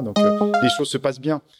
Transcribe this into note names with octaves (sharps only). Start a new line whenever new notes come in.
G#3 D#5
G#3
F5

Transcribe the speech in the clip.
Donc euh, les choses se passent bien.